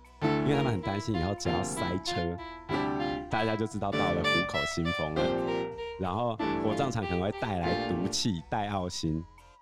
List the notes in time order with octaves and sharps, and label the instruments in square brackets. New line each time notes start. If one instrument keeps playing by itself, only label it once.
[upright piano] D2 D3 A3 E4 [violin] A4
[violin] A#4
E4
F4
[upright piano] D2 C3 F3 A#3 [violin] F4
[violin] E4
F4
E4
[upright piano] D2 C3 G3 D4 G4 [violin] E4
[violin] F4
E4
[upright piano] G2 D3 A3 [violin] D5
[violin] D5
E5
D5
[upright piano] C2 A#2 F3 C4 G4 [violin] C5
[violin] A#4
A#4
[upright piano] G2 E3 A3 E4 [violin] D4
[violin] F4
G4
G4
[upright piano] A#2 A3 D4 G4 [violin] F4